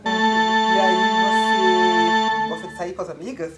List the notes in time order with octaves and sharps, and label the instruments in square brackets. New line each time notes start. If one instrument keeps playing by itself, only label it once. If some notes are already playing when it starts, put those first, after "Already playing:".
[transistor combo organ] A3 A5